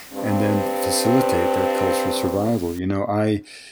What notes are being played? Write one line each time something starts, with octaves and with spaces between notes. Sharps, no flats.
G2 C4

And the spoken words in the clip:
and then facilitate that cultural survival. You know, I